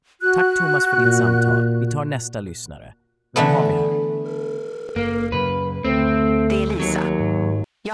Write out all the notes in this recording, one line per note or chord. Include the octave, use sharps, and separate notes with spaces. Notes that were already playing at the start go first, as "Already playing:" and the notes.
F#4 F#6
A#2
D3 E3 A3 B3
F#1 A#3
F#2 C#3 F#3 B4
D2 A3 C4
D#2 F#3
G#2